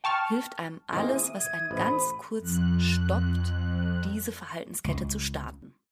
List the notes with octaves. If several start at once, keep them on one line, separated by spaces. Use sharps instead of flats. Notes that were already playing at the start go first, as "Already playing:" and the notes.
G5 A5 C#6 F6
D#3 G#3 A#3 C4 E4 G#4
E5 D#6
D#6 G#6
A1 C5 B5
F2 F#6
C#2